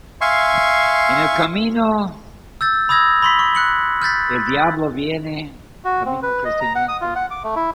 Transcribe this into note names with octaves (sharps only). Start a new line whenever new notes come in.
E5 F5 G#5 C6 C#6
E6 G6 A6
B5 D#6 E6 G#6 A#6
B5 C6 B6
C#6
F#6 C#7 F#7
F6 G6 A6 B6
F#4
C4
B4
D#5
A#5
F#5
D#6
F4
F#5
D6
A3
E4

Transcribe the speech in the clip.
en el camino, el diablo viene, camino de crecimiento,